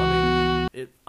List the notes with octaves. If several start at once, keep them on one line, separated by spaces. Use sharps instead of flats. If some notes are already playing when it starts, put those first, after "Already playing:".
Already playing: C#2 E3 F#4
B3